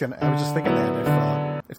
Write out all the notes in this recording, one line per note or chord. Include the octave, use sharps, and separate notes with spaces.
D3
F#3 B3 E4
D3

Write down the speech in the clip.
gonna. I was just thinking that if uh, if